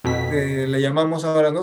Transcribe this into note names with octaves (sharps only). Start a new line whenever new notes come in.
F2 B2 B6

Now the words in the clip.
eh, le llamamos ahora, ¿no?